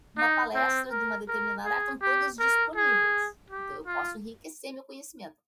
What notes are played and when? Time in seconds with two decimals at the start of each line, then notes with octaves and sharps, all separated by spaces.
0.18 D#4
0.55 C4
0.91 A#4
1.28 A#4
1.66 G#4
2.02 G4
2.39 A#4
2.76 G#4
3.50 G4
3.86 F4